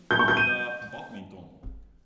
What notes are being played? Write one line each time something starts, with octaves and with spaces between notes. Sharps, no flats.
G6
C#6
G6
D#7